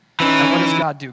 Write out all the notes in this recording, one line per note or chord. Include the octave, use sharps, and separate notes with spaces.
E3 C#4 D#4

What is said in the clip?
And what does God do?